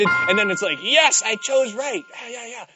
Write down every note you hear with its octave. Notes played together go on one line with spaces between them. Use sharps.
C6 F6 C7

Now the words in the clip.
And, and then it's like, yes, I chose right. Yeah, yeah, yeah.